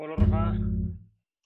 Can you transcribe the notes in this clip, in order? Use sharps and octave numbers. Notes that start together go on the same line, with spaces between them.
G#1 F2